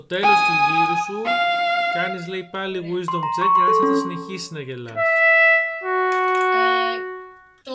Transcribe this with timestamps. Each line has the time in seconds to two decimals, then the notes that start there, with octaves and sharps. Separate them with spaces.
0.23 G#5 D#6
1.26 F5
3.08 C6
3.23 A#5
3.41 C#6
3.55 C6
3.68 A4
3.83 C#4
4.98 E5
5.84 F#4